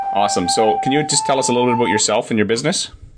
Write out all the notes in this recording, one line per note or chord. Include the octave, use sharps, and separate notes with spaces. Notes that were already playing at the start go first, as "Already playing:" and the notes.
Already playing: G5
A5